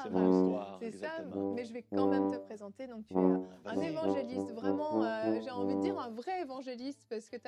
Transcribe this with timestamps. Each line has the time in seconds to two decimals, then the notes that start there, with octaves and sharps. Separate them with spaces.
0.12 F#2
1.32 G2
1.92 G2
3.12 F#2
3.72 G2
4.03 G2
4.33 G2
4.63 G2
4.92 A2
5.23 A2
5.53 G2